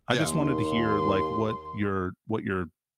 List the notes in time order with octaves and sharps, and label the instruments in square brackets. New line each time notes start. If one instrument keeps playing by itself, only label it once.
[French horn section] D#2 [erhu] C6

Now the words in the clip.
I Yeah. just wanted to hear like what your what your